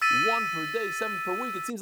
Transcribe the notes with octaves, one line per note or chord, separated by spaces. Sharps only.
E6 A6 B6 D#7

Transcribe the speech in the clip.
one per day, seven per week. It seems